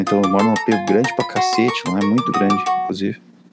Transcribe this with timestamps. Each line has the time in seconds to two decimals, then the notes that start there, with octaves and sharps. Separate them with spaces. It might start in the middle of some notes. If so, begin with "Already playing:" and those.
0.07 F4 D#6
0.23 D6
0.39 A4 C6
0.56 A#5
0.71 F4 G#5
0.87 G#5
1.04 F4 A#5
1.20 B5
1.36 F#4 C6
1.53 C6
1.68 A#4 C#6
1.86 C6
2.01 A#4 C#6
2.18 D6
2.33 F#4 D#6
2.50 D6
2.66 F#4 C#6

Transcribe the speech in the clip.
Então mora num apego grande pra cacete lá, é muito grande, inclusive.